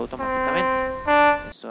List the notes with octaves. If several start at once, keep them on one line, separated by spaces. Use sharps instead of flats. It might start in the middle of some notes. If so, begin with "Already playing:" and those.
C4
D4